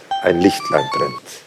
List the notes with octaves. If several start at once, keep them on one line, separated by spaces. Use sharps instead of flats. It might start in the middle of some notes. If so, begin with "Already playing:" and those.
G5
D6
A5
C#6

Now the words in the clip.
ein Lichtlein brennt.